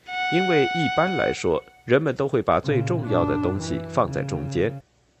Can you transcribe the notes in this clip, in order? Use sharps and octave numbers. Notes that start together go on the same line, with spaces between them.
F#5
A#2 C#3
F#2 D4
E3
C#3